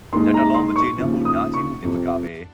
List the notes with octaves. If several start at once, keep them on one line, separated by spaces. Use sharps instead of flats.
D#2 D#3 G#3 C6
A#5
C6
C#6
D#2 C#3 F3
D#6
C#6
F2 C3 F3